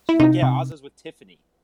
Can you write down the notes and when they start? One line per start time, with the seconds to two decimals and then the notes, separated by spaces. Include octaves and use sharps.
0.09 E4
0.20 C3 D#4
0.42 C3